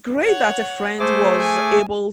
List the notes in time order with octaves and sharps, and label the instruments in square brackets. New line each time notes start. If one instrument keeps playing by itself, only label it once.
[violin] C#5 F#5
[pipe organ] A3 G#4 D6 [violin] C5
[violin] G#5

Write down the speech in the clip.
great that a friend was able